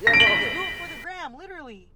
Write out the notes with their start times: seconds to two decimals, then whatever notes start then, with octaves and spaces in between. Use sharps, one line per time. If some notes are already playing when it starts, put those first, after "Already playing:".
0.07 A#6
0.13 D7
0.20 F#7
0.27 B6